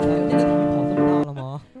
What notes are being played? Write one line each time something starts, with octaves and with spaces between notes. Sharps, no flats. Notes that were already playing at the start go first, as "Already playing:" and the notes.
Already playing: D3 F3 A3 D4
D3 F3 A3 D4
D3 F3 A3 D4